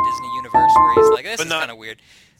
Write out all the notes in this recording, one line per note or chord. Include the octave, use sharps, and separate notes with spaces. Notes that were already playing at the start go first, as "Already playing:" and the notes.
Already playing: C6
A5
C6
A4